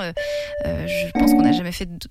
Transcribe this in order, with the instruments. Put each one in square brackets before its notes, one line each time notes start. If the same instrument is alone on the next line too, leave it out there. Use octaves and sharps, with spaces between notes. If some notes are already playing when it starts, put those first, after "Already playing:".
[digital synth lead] D5
[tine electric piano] A#3 C#4 D4 [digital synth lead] F#5